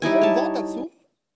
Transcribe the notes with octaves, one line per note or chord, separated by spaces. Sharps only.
G3 D#4 E4 G#5
C#5 A5